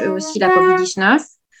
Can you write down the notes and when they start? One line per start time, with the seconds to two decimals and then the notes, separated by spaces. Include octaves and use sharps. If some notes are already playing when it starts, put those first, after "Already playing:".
Already playing: D#4
0.43 F#4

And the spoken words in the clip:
eux aussi la COVID-19